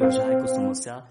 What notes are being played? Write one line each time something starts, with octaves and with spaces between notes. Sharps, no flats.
C4 F5